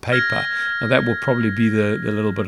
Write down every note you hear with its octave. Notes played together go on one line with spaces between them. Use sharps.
F6 G#6 A#6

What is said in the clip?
paper. That will probably be the, the little bit